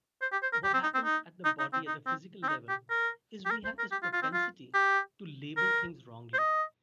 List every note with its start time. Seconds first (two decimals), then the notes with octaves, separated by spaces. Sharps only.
0.22 C5
0.32 G4
0.43 C5
0.53 A#4
0.64 G4
0.73 C4
0.83 D#4
0.94 C4
1.04 D#4
1.45 D#4
1.59 D#4
1.73 C4
1.87 D#4
2.07 C4
2.43 C4
2.48 D#4
2.68 G4
2.90 A#4
3.46 G4
3.50 A#4
3.65 C5
3.79 A#4
3.91 G4
4.03 F4
4.13 F4
4.22 C4
4.33 F4
4.74 G4
5.57 A#4
6.33 C5
6.38 D#5